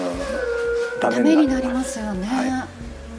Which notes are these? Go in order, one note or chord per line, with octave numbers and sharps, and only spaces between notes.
C#5
C5
B4
A#4
C5
B4
C5
C#5